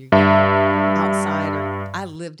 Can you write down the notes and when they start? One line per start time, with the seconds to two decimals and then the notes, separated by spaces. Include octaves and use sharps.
0.12 G2 E5